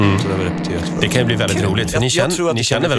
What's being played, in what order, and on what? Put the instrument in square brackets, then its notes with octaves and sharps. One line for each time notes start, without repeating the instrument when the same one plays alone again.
[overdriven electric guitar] F2 D#3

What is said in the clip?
Så det har vi repeterat för. Det kan ju bli väldigt roligt, för Jag- ni, jag känner, att ni känner väl